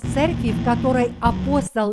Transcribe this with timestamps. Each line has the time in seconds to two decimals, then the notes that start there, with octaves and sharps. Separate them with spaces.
0.04 A1 D#2 B2
0.47 A#1 E2 A2
1.25 C#2 F#2 D#3 F#3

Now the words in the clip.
церкви, в которой апостол